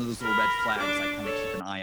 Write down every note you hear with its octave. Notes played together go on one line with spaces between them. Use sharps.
A#4 B5
D4 D6
A4 C#5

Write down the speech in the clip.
of those little red flags i kind of keep an eye